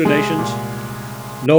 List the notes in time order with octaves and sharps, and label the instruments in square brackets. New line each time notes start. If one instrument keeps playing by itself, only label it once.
[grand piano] C2 G#3 G#4
A#2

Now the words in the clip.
of nations. No